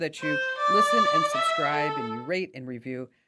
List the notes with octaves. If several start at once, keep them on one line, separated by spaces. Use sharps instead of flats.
C5
D5
E5
A4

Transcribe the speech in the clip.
that you listen and subscribe and you rate and review